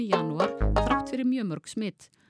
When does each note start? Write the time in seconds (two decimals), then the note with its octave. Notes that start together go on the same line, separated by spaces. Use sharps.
0.13 A#3 A4 C5
0.40 C#3 A#4 C#5
0.61 G#1
0.76 D#4 G#4
0.91 C#4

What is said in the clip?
í janúar þrátt fyrir mjög mörg smitt.